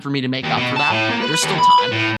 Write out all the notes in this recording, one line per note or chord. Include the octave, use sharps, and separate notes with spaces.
D#2
B2
A5
A2
A#3
B4
D#2
B5
B4
A2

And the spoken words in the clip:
for me to make up for that. There's still time.